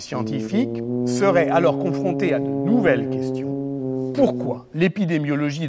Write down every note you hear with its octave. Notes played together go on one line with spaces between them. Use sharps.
A2
A#2
B2
C#3
C3
C#3
C3
B2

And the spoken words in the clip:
scientifiques serait alors confronté à de nouvelles questions. Pourquoi l'épidémiologie